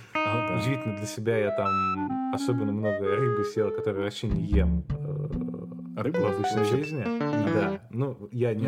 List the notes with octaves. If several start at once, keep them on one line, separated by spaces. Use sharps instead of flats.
D#4
G4
E5
E6
D4
C4
C#4
D#5
G#4
A4
D#4
A#2 E3
D2 F3
D3
F3 B3
B4
G4
F#5
G#4
E7
A#3
D3
D4
E3
G3